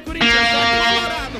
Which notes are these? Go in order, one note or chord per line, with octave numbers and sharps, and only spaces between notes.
A#3